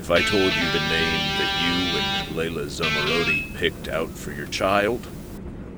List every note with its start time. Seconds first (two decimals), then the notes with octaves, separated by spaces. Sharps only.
0.17 A3
0.52 A3
0.61 G3
2.84 A3
3.07 A#3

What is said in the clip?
If I told you the name that you and Layla Zomarodi picked out for your child?